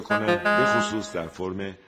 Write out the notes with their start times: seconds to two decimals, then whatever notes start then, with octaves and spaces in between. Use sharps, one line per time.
0.11 G#3
0.28 F3
0.45 G#3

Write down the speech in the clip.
کنن به خصوص در فرم